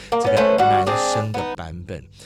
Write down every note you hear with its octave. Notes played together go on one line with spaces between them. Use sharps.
A#3
B3 C#4
A3 C#4 B4 C5
G3 F#4
G#3 C4 D4 G#4
B3 D#4